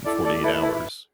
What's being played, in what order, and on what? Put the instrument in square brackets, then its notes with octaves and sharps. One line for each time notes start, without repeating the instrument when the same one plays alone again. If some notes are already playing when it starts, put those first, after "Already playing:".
[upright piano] E4 [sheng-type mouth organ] A4 D5
[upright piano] A2 [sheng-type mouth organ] A4 D5
[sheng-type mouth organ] E4 A4 [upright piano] B4
[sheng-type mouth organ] E4 [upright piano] B4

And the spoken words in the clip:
in 48 hours.